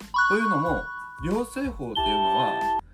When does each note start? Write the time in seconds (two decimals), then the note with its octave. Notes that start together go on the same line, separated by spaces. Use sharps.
0.14 B5 C#6 F#6
1.95 E4 G4 A5 G7